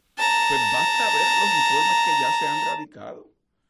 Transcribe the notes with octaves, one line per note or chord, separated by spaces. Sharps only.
A5 A#5